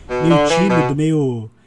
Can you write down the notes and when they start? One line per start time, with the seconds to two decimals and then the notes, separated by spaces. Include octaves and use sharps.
0.09 B2
0.29 D3
0.49 E3
0.69 B2